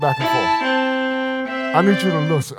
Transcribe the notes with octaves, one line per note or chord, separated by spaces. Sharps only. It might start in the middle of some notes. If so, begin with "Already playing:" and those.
Already playing: A5
E4
C4
C4 E5
D5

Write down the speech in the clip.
back and forth. I need you to listen.